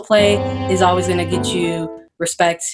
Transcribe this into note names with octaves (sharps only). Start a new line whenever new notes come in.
E2 G2 C4 C#5
D2 A3 B3
E4 A4